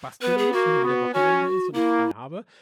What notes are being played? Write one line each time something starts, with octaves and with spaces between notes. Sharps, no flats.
B3 B4
G#4
A#3 F#4
B3
C#4 F#4
A#3 E4